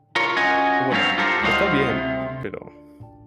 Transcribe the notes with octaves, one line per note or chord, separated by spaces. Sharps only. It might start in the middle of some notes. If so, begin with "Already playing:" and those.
F4 A#4 C#5
C#4 F4 F#4 D#5 G#5
G2 F#3 B3 C4 F5
F4 G4 A4 A#4 C5
A2 G3 F#4 C5 D#5 F5
C3